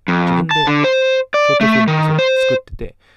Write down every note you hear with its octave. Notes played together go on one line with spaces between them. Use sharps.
F2
A5
D3
C5
D5
A3
D#3
C5